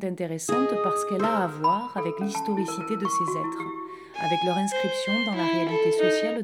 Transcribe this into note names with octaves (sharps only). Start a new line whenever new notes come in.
G#4 D#5 D#6
A#4 C5 E6
B5
A4
C#4
A5
E4
A#4
A#4
C#6
F#4
E4
G4
G#5
C5
C6
E4
A4
D#4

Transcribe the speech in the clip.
intéressante parce qu'elle a à voir avec l'historicité de ces êtres, avec leur inscription dans la réalité sociale